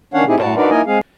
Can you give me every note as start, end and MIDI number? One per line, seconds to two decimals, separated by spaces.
0.14 0.24 51
0.14 0.24 61
0.14 0.24 62
0.14 0.24 73
0.14 0.24 77
0.14 0.24 78
0.28 0.35 60
0.28 0.35 63
0.28 0.35 64
0.28 0.35 67
0.28 0.35 68
0.40 0.55 45
0.40 0.55 66
0.40 0.55 81
0.56 0.70 62
0.56 0.70 63
0.56 0.70 66
0.56 0.70 70
0.56 0.70 71
0.56 0.70 74
0.71 0.81 58
0.71 0.81 63
0.71 0.81 64
0.71 0.81 70
0.71 0.81 75
0.71 0.81 80
0.86 0.99 56
0.86 0.99 60
0.86 0.99 68
0.86 0.99 77